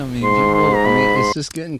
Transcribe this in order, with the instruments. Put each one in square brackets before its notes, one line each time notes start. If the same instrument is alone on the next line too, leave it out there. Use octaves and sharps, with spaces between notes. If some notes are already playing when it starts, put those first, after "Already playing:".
[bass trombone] G#2 [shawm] C6
[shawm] C6
A#5
B5
C6